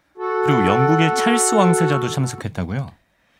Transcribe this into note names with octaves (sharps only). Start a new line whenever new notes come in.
F#4 A4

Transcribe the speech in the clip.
그리고 영국의 찰스 왕세자도 참석했다고요?